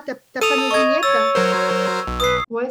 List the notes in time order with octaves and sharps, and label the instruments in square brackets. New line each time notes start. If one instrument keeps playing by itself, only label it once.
[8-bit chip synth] A4 D#6 [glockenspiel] D#7 F7
[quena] D#5 [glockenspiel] C#6 G#6
[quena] C#5 [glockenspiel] E6 [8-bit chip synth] A6
[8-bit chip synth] F#3 A#4 C5
B1
[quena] B4 [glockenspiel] D#6 C7